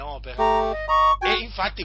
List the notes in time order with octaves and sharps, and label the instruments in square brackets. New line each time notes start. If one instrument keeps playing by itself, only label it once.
[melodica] A3 G4 [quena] A#5
[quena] D#5
[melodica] D#5 A#5 [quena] C#6
[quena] F#4 [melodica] G5 G#5